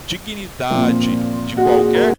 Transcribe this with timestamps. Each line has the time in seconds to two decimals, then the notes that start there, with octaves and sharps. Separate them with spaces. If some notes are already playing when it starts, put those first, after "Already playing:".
0.71 A#2 F3 C4
1.57 F#4
1.64 G#4
1.95 A#4